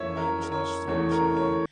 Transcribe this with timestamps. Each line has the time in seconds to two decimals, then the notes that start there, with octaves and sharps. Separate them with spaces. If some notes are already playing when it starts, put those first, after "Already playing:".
Already playing: F2 E3 A#3 C#5 E5
0.17 A#4
0.42 A#4
0.52 C#5
0.88 E2 E3 A3 C#5
1.12 A#4
1.37 C#5